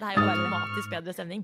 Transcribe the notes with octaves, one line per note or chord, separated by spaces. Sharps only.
G#2 C#6 D#6 F6 A6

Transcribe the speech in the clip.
Det er jo bare, automatisk bedre stemning.